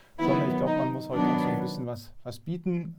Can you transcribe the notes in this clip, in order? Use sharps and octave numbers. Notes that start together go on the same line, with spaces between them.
D#3 F#3 B3 E4
D#4
D#3 F#3 B3 D4